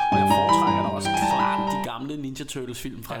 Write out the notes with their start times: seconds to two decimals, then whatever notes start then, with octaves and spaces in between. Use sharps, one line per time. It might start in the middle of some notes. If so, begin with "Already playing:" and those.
Already playing: G5 G#5
0.12 G2 G#5
0.30 G3 A#5
0.49 E3 B5
0.67 G2 A#5
0.85 G2
1.04 E3 G5
1.14 G#5
1.21 G3 A5
1.31 A#5
1.39 G3 B5
1.58 G3
1.67 A#5